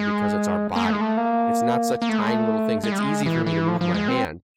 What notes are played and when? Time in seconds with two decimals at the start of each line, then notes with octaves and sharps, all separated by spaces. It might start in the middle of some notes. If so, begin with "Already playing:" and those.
Already playing: G#3
0.76 A#3
0.85 A3
0.92 G#3
1.01 A3
1.17 A#3
2.02 A#3
2.09 A3
2.19 G#3
2.27 A3
2.84 G#3
2.92 G3
2.99 G#3
3.26 E3
3.46 E3
3.68 F3
3.81 F3
3.94 G#3
4.08 C4